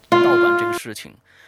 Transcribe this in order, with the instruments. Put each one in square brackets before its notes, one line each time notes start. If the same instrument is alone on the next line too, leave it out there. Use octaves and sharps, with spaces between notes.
[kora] F4